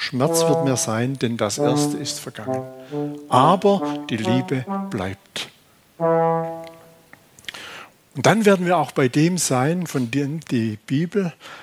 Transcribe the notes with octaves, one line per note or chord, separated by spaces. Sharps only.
E3
D3
C3
D3
C3
D3
F#3
G3
E3